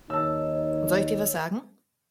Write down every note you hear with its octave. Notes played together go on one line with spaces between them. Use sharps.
D#2 D#4 C#5 A5 E6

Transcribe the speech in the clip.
Und soll ich dir was sagen?